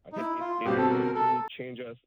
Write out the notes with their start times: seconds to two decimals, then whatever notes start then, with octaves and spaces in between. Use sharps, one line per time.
0.12 D#4
0.17 E4
0.40 F4
0.65 B2 G3 C4 G4
0.78 A4
0.90 A#4
1.02 A#4
1.15 A4